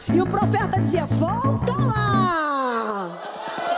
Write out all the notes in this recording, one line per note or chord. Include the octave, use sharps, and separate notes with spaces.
A2 A3 C#4
A1
A2 A3 C#4
A1
A2 A3 C#4
A1
A2 A3 C#4
A1
A2 A3 C#4
B1
B2 A3 C#4
B1
B2 A3 C#4